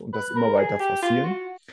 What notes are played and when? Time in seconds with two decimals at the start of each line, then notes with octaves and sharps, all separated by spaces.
0.13 B4
0.36 A#4
0.58 G#4
0.80 G4
1.02 F4
1.25 F#4